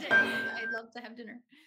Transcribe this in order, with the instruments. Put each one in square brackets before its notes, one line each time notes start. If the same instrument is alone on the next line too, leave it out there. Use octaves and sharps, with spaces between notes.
[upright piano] G6